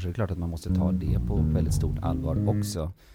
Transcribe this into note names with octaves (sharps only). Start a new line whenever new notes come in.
F#2
A#1
D#2
F#1
C3
G#2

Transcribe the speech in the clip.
Så det är klart att man måste ta det på väldigt stort allvar också.